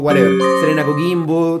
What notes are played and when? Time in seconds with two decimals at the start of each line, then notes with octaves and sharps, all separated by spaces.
0.09 F#3 C#4 G4 D#6 A6
0.40 C5 C6 D6 D#6 A#6